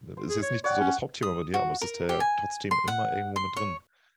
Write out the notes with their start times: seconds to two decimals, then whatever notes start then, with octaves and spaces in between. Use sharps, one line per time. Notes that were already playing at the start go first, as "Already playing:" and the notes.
0.17 C5
0.29 G#4
0.42 C#5
0.64 C#5 D5 F#5 G5
0.80 C#4
1.23 D#6
1.54 F#4
1.81 A#4
2.09 G4
2.20 G#5
2.71 C6
2.88 F#5
3.36 C6
3.57 C#5